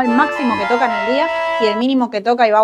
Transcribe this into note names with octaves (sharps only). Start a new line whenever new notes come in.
F4 A4 D5 A5
D5 G#5 B5 C6
F5 A#5
E5
C#5 B5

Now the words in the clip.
El máximo que toca en el día y el mínimo que toca y va a